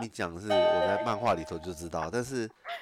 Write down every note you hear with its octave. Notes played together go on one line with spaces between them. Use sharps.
D#5 F#5 G5 A5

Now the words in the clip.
你讲是我在漫画里头就知道，但是，